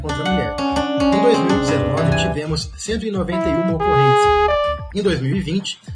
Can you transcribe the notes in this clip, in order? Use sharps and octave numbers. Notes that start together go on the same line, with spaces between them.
D4
F#5
C#4
D4
C#4
G#3
C4
D4
G2
E3
G#5
E4
G#4
D5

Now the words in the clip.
contra a mulher. Em 2019, tivemos 191 ocorrências. Em 2020,